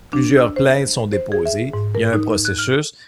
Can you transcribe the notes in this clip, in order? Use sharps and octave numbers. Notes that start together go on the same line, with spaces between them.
D4
E6
C5
C5
G#4
E5
G#2
A#4
D#4
F#6
F6